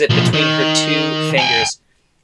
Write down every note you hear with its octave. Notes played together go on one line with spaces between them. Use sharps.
B1 F3
D#3
G5 G#5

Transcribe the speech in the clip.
it between her two fingers,